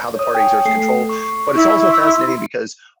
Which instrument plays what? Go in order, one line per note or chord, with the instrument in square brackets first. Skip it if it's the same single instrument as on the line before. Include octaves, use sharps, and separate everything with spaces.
[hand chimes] C#5 D#6
G5 G#5 D#6
A3 A4 C7
C#6
[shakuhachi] E4 [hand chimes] C#6
[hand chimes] C6 E6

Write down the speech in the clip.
how the party exerts control, but it's also fascinating because